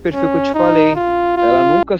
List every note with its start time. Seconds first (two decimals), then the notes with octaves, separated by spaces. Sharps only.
0.14 C#4
0.54 D#4
0.95 F4
1.37 F4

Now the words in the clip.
perfil que eu te falei. Ela nunca